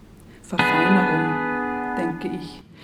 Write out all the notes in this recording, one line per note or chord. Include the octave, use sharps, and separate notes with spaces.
B3 D4 G#4 B4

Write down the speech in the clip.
Verfeinerung, denke ich.